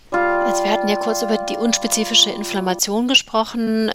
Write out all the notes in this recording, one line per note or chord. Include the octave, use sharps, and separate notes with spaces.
G3 F4